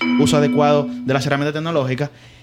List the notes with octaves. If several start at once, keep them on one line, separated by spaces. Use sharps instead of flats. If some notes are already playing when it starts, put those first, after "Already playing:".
B3 E4